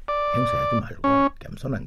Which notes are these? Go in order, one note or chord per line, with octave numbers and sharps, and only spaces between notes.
D5
C#4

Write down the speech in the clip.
행사하지 말고 겸손한